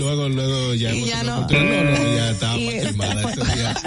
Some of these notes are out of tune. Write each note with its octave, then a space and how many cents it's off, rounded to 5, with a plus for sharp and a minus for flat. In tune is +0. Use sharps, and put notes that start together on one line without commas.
D3 -40